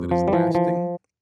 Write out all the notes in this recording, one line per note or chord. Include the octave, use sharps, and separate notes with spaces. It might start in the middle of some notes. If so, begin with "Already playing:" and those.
Already playing: F2
F3
G3
E3 F3
F3